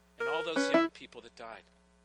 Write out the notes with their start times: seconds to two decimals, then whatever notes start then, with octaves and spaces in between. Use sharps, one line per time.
0.21 A#4
0.56 C#4 B4
0.74 E4 E5